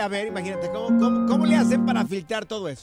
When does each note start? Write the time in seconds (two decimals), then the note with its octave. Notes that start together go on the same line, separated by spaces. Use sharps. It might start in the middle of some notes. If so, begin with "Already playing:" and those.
0.14 G#5
0.29 F#2
0.54 C5
0.88 A#3
1.02 D#6
1.31 G3
1.47 A#2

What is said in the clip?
A ver, imagínate, ¿cómo, cómo, cómo le hacen para filtrar todo eso?